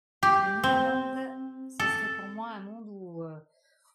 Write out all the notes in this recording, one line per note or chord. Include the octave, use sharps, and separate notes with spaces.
G4
C4
A4